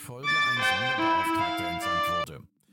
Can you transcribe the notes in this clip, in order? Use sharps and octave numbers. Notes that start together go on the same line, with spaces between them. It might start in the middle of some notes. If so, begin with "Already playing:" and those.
D6 A6
C5 G5
E4
F5
D5